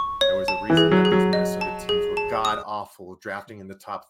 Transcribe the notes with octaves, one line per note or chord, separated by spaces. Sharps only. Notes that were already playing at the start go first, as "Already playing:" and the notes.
Already playing: C#6
C#5
A5
E3
G#4
F#3
G#4
F#3
D#5
A5
G#4
A5
D#6